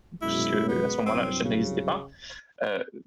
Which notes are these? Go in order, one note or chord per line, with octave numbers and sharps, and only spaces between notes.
F#2 B2 G#3 E4
B3
C2 G2 F#3 C4
C#3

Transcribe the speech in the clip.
puisque à ce moment-là, la chaîne n'existait pas. Euh,